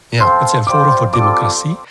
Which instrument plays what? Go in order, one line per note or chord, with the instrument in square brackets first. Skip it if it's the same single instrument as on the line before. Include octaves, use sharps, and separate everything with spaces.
[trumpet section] C4 A4 C5 F5 [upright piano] C6
[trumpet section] G3 F4 C5 F5 [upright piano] D6
[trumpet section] G3 C4 F4 A4 D5 [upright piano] D6